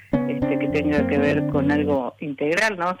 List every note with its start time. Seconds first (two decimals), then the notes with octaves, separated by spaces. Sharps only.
0.13 C#3 B3 C#4
0.42 C#3 C4 D4
0.70 F2
0.97 F#2 A#3 C4
1.16 A#3 C4
1.26 D3
1.35 C4 D4
1.53 F#2 B3 C#4